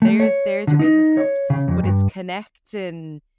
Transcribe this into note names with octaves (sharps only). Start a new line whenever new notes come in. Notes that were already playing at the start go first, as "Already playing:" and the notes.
A3
C#5
D3
D#4
C#5
C#3
F2
G2